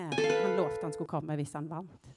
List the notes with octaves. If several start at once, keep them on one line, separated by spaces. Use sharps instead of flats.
G#5
A4
F5
B4